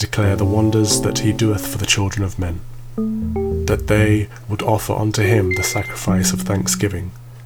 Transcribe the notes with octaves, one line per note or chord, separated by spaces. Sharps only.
F#2 A2
C3
C#4
A3
E2
G4
E2
A#1
G2
F#4
C7
F#3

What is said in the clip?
declare the wonders that he doeth for the children of men, that they would offer unto him the sacrifice of thanksgiving,